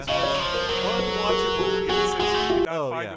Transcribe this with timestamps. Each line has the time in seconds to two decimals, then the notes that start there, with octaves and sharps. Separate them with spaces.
0.08 C#3 D#5 F5
0.23 C#5 D#5
0.34 F#3
0.39 F3
0.54 A#4 C5
0.69 F#3 A#4 C5
0.99 A4 B4
1.29 G#4 A#4
1.59 G4 A4
1.89 F#3 F#4 G#4
2.19 G#3 F#4 G#4
2.34 A3
2.50 F4 G4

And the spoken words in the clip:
this was unwatchable in the sense that you could not Oh, find yeah.